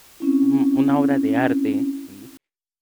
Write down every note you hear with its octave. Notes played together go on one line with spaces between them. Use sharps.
C4 C#4 E4